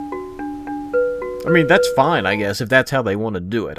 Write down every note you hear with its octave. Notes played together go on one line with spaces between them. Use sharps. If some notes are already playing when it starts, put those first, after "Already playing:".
Already playing: D4
F#4
D4
D4
B4
F#4
B4
B4
C6
A5